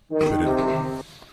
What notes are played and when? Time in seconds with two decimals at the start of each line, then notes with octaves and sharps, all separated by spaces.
0.10 D#3
0.43 C3